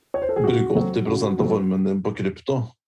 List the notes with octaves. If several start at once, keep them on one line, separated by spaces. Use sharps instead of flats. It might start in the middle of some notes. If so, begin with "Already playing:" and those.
C#5
C5
A4
G#4
C#3 F#4
F#3 A3 C4
C#3 F#4
F#3 A3 C4